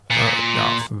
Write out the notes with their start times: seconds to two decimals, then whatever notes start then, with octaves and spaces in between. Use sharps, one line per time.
0.10 A#2